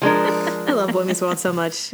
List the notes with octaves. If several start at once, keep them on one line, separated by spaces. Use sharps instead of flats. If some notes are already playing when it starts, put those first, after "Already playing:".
F3 G#3 D4 A#4